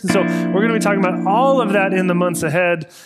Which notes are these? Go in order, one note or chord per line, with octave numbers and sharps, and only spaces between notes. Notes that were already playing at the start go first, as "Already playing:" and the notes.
F3 A#3 D4 E4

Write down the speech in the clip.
And so we're going to be talking about all of that in the months ahead.